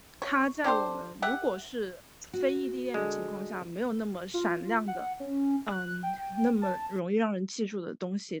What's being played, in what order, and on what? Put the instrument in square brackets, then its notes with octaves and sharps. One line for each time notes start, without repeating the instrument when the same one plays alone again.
[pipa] C#5
D4 G4 A4 C5
G4 E5 F#5
[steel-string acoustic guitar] F#4
[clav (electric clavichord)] D3 G#3
[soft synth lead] F4
F#5
C#4
F#6
G5
A5